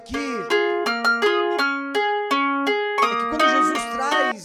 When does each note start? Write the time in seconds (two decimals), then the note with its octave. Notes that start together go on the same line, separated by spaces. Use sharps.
0.14 A#3
0.50 F4 G#4
0.86 A#3 F6
1.05 F6
1.22 F4 G#4 D#6
1.59 C#4 F6
1.95 G#4
2.31 C#4
2.67 G#4
2.98 C#6
3.02 A#3 D#6
3.40 D#4 F#4
3.75 A#3
4.11 D#4 F#4